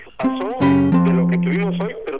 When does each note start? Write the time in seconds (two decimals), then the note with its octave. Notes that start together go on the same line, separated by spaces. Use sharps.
0.24 C4
0.60 F#2 C#3 C#4 G4 B5
0.92 F3 C4